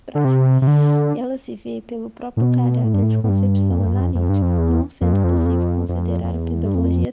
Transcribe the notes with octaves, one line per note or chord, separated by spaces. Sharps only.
D3
C3
C3
D3
A2
B2
A2
G2
A2
A2
G2
F2
G2
F2
G2
F2
F2
G2
F2
E2
F2
G2
F2
E2
F2
F2
F2
E2
G2
F2